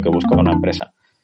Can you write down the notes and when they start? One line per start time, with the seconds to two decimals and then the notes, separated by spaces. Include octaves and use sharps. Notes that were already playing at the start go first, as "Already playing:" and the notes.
Already playing: E2 E3 G3
0.13 C4
0.24 A#3
0.32 F2 D3 F3 C4
0.46 E4
0.52 D4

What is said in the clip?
que busca una empresa.